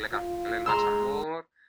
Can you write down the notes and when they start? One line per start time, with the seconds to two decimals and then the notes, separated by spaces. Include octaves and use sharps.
0.12 F4
0.66 G#3 A#5 C6 E6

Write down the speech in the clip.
le cancelé el match and more,